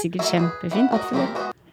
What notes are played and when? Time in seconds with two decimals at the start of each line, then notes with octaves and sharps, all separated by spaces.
0.19 F#3 A3 E4 A4 A#4
0.37 G#4 B4
0.71 E4 F#5 B5
0.92 F#4 A#4 D#5
1.13 E3 C4 D4 G4 A#4
1.35 G#3 B3 F#4